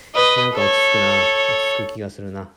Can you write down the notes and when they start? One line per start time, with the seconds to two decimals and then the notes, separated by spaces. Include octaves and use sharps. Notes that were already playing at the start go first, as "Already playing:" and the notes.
0.15 B4 D#5
0.54 A4 C#5